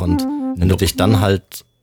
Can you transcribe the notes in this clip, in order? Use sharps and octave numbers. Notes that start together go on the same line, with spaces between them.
D4
C4
D4
C4
C4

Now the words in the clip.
Und wenn du dich dann halt